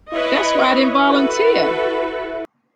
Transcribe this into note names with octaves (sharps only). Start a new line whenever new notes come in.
E4 B4 C#5 D#5
F#4 A4 B4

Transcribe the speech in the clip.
That's why I didn't volunteer.